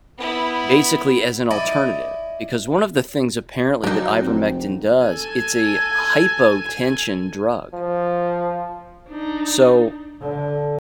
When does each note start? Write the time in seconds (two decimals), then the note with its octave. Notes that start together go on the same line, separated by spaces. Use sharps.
0.18 B3 E4
1.50 E4 D5 D#5
3.84 F#3 D4 D#4
4.18 F1 C4
5.03 A4 G#5
7.74 F3
9.09 D4 D#4
10.21 D3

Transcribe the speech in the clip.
basically as an alternative. Because one of the things apparently that ivermectin does, it's a hypotension drug. So